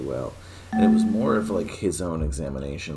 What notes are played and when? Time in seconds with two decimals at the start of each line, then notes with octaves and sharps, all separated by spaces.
0.73 A3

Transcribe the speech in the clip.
well, and it was more of like his own examination.